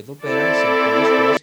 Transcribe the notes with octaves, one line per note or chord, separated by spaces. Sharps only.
C4 E4 A4 D5